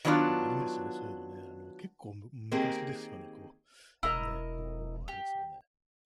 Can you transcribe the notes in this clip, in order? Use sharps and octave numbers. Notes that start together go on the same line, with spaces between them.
D#3 F#3 B3 D4 F4
D#3 A#3 C4 G4 G#4 A#4
E1 E4 A#4 D#5
G4